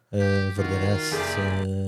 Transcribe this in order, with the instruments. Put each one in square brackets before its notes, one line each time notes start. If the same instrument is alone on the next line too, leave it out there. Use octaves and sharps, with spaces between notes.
[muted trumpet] G4
[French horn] D#3 [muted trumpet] F4 [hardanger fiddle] F#4
[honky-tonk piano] F#1 G#4 [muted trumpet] G4 [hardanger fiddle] D5